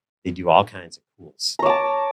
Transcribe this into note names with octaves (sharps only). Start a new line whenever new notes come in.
C#5 A5 A#5 D6